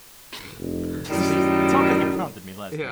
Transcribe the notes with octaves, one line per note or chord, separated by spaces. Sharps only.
F1
F#2 A2 D#3 G3